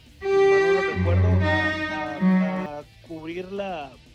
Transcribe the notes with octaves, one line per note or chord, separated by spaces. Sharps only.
G4
F#2
D#4
F#3